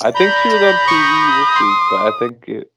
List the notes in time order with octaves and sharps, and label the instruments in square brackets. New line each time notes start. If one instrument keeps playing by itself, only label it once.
[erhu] D5 [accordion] A#5 B5 G6
[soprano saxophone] C#6 [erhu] D#6
[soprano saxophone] C6